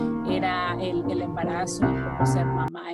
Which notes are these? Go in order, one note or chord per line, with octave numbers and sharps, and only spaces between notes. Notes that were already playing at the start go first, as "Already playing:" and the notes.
Already playing: D#3 A#3
A#1
A#2
G2
F3
C2
C3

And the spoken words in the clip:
era el, el, embarazo y cómo ser mamá.